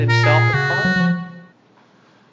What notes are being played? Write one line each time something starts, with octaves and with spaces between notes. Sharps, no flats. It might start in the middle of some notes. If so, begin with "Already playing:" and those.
Already playing: A#2
A#4
G#4
C#3 F#4
F#3
F#3
F3